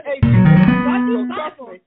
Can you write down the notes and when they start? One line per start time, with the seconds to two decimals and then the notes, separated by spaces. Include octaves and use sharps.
0.22 A#2
0.34 F#3
0.45 D#3
0.56 F#3
0.68 B3